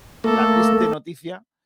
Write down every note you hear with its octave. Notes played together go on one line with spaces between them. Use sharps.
A3 A#3 A4